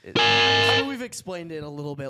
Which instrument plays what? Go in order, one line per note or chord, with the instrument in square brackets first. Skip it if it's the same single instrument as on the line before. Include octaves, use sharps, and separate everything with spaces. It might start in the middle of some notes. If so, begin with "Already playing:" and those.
[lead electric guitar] A#4 G#5